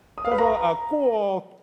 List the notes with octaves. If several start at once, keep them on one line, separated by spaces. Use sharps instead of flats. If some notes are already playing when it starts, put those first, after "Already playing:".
D#6
F5
B4
A#5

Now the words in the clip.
叫做呃过